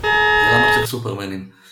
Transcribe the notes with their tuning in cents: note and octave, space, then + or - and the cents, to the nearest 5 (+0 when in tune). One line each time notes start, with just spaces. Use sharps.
G#4 +35 A#5 +0